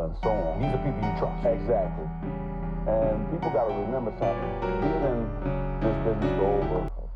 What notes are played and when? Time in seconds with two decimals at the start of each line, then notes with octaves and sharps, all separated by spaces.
0.23 E2 F#5 A#5
0.63 D3 G3 E5 G5
1.02 E2 F#5 A#5
1.43 D3 G3
1.82 E2
2.23 C#3 G3
2.63 E2
3.02 C#3 G3
3.42 A#2 F#5 A#5
3.69 E5 G5
3.82 F#3
4.22 A#2 B4 D5
4.36 C#5
4.42 G4 B4
4.62 F#3 F#4 A#4
4.82 E4 G4
5.02 C#2 D4
5.42 C#3 F#3
5.82 C#2 C#4 E4
6.22 C#3 F#3 D4 F#4
6.62 D2 E4 G4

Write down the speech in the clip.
and so on. These are people you trust. Exactly. And people got to remember something. Being in this business for over